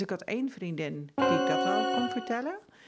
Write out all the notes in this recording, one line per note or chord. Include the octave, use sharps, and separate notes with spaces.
C#4 F#4 C5 F#6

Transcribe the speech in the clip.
ik had één vriendin die ik dat wel kon vertellen.